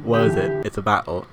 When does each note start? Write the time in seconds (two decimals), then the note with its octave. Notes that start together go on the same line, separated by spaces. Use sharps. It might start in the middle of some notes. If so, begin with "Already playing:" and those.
Already playing: D3
0.13 G4
0.23 E3
0.34 G4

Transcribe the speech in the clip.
Where is it? It's a battle.